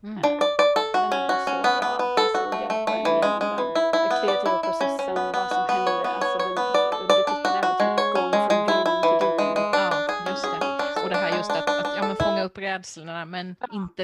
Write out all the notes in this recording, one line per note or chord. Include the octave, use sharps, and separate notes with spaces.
D4
D5
D5
A4
F#4
C#4
F#4
C#4
B3
B3
B3
A4
F#4
A3
A3
A3
E3
G#3
G#3
E3
E4
E4
B3
D5
E4
E4
C#4
C#4
B3
B3
F#4
B3
C#5
B3
C#5
C#5
B3
D5
A4
D5
D4
F#4
F#4
G#3
C#5
C#4
G#3
G#3
E4
E4
E3
E3
G#3
G#3
D4
D4
G#4
C#4
G#4
C#4
D4
A4
D4
G#3
D4
D4
D4
A4
E4